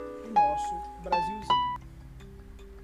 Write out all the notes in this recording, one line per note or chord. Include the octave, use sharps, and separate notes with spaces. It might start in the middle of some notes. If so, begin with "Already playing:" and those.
Already playing: D4 G#4 B4
G#5
A5
B5